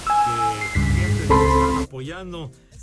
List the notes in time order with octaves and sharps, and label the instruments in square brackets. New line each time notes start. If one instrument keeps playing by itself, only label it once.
[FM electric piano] G#5 E6
C7
C#2 G2 B6
G#2
C#2 C4 A4 B5 C6